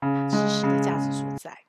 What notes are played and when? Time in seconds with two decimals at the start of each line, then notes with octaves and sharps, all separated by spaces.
0.02 C#3
0.33 G#3
0.63 C#3
0.93 C#3